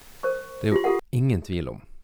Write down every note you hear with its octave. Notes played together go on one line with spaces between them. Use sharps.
A#4 C5 C#6
F4 G4 C6
F4 G4 A4 A#4 F#5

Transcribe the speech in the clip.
Det er jo ingen tvil om